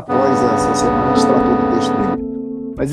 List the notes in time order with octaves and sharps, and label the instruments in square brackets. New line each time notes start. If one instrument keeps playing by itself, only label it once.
[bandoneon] G2 C#3 B3
[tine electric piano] A#3 C4 A4